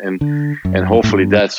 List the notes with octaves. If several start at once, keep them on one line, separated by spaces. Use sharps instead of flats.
D3
F#2
A2
G2